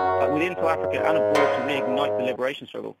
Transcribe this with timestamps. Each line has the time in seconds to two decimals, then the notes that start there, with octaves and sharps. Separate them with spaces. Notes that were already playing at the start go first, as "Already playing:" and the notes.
Already playing: F#2 F#3 C#4 F#4
0.57 F#2
0.77 F#2
0.96 G#2
1.35 C#3 G#3 B3
1.74 G#2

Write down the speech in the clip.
uh, within South Africa and abroad to reignite the liberation struggle.